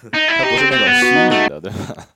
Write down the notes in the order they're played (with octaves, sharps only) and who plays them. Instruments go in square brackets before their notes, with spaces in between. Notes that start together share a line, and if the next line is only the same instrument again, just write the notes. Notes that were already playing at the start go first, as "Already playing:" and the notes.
[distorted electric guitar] D#4
E4
[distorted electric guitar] D#4 [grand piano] G4
[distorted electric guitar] C4
C4
B3
[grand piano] F#4
D#4
[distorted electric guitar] A3 [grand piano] F#4